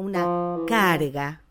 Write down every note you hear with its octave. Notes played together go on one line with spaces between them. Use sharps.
F3
E3
F#3
F3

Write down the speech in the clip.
una carga,